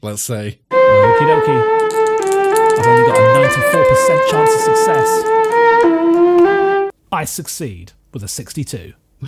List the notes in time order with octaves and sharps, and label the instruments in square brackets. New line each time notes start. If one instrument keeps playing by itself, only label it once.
[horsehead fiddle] C5
A#4
A4
A4
G4
A4
A#4
C5
D5
C5
A4
A4
A4
A#4
E4
F4
G4